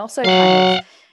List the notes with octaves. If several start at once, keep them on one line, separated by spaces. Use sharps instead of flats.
F#3 F5 F#5